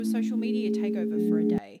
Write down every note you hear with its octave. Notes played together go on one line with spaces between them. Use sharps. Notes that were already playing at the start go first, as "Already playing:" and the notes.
Already playing: A3 C#4 E4
A3 C#4 G#4
F#3 A3 D4 G#4